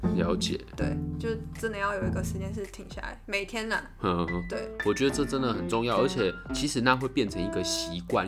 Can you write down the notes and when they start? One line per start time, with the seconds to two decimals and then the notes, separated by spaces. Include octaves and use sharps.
0.03 F#2 F3 G#3 A3
0.81 E2 D3
2.02 E2 A2
4.28 B6
4.52 A3
4.80 A6
5.09 A#1
5.38 D#2
5.54 F3
5.73 E7
5.97 F#3
6.18 F6
6.49 C3
7.30 E4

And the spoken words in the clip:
了解，对。就真的要有一个时间是停下来，每天呢、啊。对，我觉得这真的很重要，而且其实那会变成一个习惯。